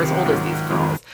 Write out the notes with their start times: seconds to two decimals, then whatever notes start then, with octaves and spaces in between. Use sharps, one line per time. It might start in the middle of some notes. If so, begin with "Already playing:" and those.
Already playing: C#2 C3 D#3
0.25 G#2 D#3 F#3
0.69 F2 D#3 G#3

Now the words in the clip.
as old as these girls.